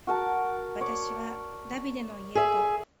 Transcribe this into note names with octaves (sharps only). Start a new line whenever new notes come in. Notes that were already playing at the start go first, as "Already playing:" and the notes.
F#4 A#4 A5
C#5 D5
G#4 E5